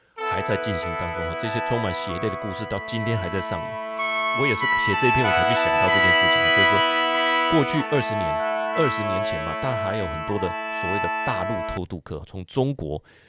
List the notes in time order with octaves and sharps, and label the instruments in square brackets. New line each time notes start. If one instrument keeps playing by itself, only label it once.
[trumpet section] B3 E4 A4
B4
A4
B4
A5
B5
C#6
B5
A3 E4
C#6
B5
A5
B3 E4 F#5
A5
B5
B5
A3 E4 A5
F#5
E5
C#5
A3 E4 A5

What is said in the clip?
还在进行当中哈。这些充满血泪的故事到今天还在上演。我也是写这篇，我才去想到这件事情哈，就是说过去二十年。二十年前嘛，大家还有很多的所谓的大陆偷渡客从中国